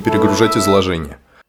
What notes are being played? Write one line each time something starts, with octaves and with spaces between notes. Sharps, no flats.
A2 A3 E4 A4
B4
E5
E5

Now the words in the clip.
перегружать изложение.